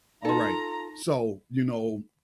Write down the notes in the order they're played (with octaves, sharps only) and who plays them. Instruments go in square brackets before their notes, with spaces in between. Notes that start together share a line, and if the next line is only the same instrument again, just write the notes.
[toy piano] D#4 [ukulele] F4 A4 [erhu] A#5